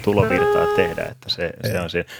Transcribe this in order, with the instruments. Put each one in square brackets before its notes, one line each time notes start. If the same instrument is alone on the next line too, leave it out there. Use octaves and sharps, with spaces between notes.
[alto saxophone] A3
C4
G#4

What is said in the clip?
tulovirtaa tehdä, että se, se on siinä.